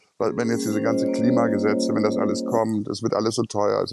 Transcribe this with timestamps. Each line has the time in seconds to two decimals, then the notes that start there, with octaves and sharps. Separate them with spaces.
0.20 A#3 G#4
0.38 C#4
0.44 A#4
0.55 G3
0.67 C5
0.73 C#4
0.90 F4 D#5
0.99 C#5
1.07 A#3 C5
1.15 C#5
1.26 G3
1.44 F4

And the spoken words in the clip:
wenn jetzt diese ganze Klimagesetze, wenn das alles kommt, es wird alles so teuer, es